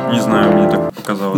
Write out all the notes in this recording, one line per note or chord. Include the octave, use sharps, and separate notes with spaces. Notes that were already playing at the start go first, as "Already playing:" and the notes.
Already playing: C3 G3 C4 E4
F2 E3 A3 D4 F4 G4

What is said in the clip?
Не знаю, мне так показалось.